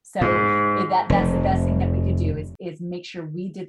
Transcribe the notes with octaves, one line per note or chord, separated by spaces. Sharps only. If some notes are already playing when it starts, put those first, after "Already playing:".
G#2
F1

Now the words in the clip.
So that that's the best thing that we could do is is make sure we did